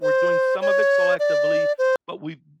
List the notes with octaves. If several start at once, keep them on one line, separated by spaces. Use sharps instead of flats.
C5
C#5
D5
C5